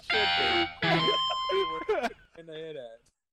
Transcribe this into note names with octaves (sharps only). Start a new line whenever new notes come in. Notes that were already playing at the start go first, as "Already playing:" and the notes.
F5 G5
E3
C6